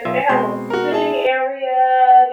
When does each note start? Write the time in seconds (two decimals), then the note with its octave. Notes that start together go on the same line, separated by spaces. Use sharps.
0.05 B1 F4 E5
0.29 B2 G#3 C4 C6
0.70 F#4 A#4
0.91 E4 G#4 A5